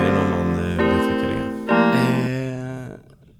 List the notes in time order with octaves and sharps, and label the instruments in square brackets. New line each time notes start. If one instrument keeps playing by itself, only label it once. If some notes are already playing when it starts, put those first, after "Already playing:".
Already playing: [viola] D3 [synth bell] A3 C4 G4 C5
[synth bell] A3 E4 G4 A#4 [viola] C4
[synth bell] F3 A3 E4 G4 D5 [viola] A#3